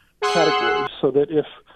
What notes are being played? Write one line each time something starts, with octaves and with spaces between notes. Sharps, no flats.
G#4 F#5 C6 E6 F#6